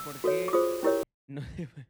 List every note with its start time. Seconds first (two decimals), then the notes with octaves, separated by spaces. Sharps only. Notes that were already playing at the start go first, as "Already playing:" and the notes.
Already playing: E6
0.24 F#4 A4 C#5
0.48 D6
0.53 F4 G#4 C5 D#6
0.83 C#4 E4 G4 A#4 C#5